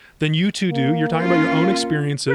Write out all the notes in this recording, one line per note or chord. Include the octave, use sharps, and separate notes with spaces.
A#3
C#4 F4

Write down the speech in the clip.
than you two do. You're talking about your own experiences.